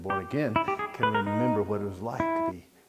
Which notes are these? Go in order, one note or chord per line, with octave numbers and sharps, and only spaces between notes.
G4
E4
G4
G#4
B4
A#4
D#4
E4